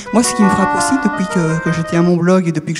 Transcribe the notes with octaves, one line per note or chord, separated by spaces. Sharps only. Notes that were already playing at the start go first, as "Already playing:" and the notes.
B4
F#4
D4
D4
F4
D4
D#5
A#4
C5
D#5
D#5